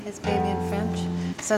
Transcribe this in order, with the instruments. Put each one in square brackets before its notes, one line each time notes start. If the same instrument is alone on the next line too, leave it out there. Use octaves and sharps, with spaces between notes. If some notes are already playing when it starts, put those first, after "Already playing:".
[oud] F2 B3